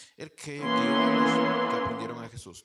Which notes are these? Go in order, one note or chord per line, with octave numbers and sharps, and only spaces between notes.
E3 A#3 B3 C#4 C6